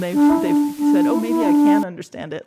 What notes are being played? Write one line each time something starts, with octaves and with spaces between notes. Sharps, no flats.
D4
E4
D4
D4
E4
E4
D4